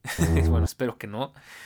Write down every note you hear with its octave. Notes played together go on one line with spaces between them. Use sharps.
E2